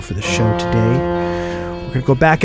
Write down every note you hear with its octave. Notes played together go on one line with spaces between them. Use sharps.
F2 F3